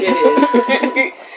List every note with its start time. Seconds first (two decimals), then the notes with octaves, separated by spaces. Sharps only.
0.07 B4